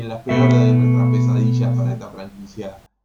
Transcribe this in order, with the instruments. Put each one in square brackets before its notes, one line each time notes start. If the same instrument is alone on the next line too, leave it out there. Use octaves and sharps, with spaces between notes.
[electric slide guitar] B2 A3 E5